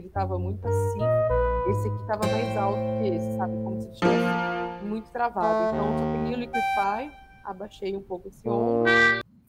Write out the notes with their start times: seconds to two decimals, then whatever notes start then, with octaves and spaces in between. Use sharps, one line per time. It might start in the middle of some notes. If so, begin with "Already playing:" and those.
0.16 F#2
0.65 G2 A#4
1.00 A#2 D#5
1.30 A#1 B4
1.69 G#2
2.22 A2 C5 G5
4.02 F3 A#3
5.42 A3
5.71 D#2
6.54 G5
8.46 A#2
8.86 G4